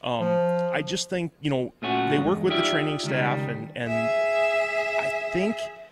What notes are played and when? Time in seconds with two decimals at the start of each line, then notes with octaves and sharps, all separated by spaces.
0.20 F3
1.82 A#2 A3 C#4 F#4
2.17 E2 G2 G#3
2.49 D#4 F4 G4 D5 E5
3.04 C#2 D#3 G3
3.84 G#4 E5